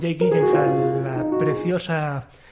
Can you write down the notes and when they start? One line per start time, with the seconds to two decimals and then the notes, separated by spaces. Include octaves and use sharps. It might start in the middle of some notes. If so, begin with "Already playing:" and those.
0.21 A#4
0.31 G#4
0.42 F#4
0.53 F4
1.16 D#4
1.32 F#4
1.49 G#4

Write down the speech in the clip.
Jake Gyllenhaal la preciosa